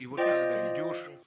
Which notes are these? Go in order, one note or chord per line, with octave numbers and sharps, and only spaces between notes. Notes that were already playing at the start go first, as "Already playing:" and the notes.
F4 C5 D5 D#5 G5